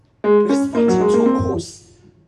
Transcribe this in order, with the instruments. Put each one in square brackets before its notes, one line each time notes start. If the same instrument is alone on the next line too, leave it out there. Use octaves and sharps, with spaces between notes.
[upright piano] G#3
C#4
A#3
F#3
G#3
A#3
C4
C4